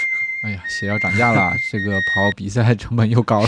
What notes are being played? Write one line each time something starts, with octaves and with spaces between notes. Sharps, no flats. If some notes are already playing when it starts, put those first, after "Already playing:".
Already playing: C7
A#6
C7
A#6
A#6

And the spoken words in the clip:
哎呀，鞋要涨价了，这个跑比赛成本又高了。